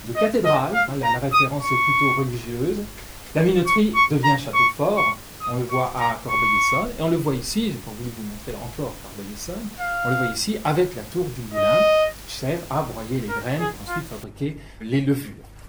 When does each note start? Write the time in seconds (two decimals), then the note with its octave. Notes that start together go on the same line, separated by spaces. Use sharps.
0.16 D#5
0.45 D#5
0.74 F5
1.04 A#5
1.33 D#6
1.62 C#6
3.67 C#6
3.95 C#6
4.24 A#5
4.54 C#6
4.97 C#6
5.42 D#6
5.71 C#6
6.00 A#5
6.30 C#6
9.80 F5
11.54 D#5
13.29 A#4
13.59 G#4
13.88 F4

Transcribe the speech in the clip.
cathédrale, hein, la, référence est plutôt religieuse. La minoterie devient château fort, on le voit à Corbeil-Essonne, et on le voit ici, je n'ai pas voulu vous montrer encore Corbeil-Essonne, on le voit ici avec la tour du moulin, qui sert à broyer les graines pour ensuite fabriquer les levures.